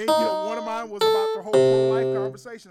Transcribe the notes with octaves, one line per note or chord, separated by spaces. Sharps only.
D#4
A4
C3